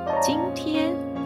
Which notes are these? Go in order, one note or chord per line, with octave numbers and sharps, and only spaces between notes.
C#5 D5 A5 A#5